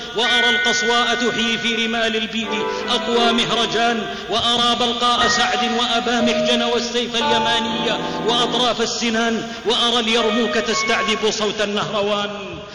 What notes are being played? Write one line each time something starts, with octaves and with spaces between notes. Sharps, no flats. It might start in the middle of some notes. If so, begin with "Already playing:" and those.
F#6 A#6 C7 D7
D4 G4 A4 B4
G#3 C4 F#4 B4 E5
A3 A#3 F4 G4
E4
G4
A3
D#6 A#6
B3 F#5
A#3 D#5
D2 A#2 D4 F6
E2 G2 F3
D#5
C#6